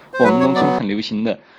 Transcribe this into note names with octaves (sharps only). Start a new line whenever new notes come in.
C5
F#3 B4
C#5
B3 D5